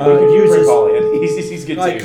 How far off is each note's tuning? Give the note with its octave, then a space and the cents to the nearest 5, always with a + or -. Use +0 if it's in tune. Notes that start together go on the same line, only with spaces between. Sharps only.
A4 -35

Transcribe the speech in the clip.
Uh, you can uses, bring paul in. He's, he's good like too.